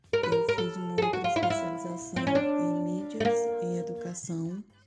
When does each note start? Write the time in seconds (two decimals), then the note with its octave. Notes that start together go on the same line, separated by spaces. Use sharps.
0.13 A#4
0.23 B4
0.32 A#4
0.49 A#4
0.58 A4
0.98 A4
1.02 G#4
1.13 F#4
1.24 F4
1.36 E4
1.43 F4
1.50 E4
2.16 C4
2.27 C#4
2.35 D4
3.20 A3
3.25 A#3